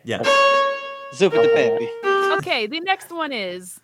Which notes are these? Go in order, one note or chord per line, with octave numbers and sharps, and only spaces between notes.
C#5
A#4
G4